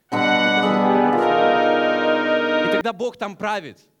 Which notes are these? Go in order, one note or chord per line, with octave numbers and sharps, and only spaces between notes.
B2 D3 G3 F#5
G3 B3 G#4 A4 B5
D#4 F4 A#4